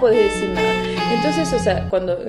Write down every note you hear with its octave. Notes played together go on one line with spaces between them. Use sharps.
D#4 A4
F#3
B2 A4
F#3
F3 G#4
C#3
C#3
F2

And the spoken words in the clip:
puedes decir nada. Entonces, o sea, cuando